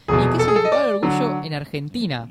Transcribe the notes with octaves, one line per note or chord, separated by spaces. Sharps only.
F1 E2 B2 G#4
A4
G#4
A4
D#5
D5
D3 F#3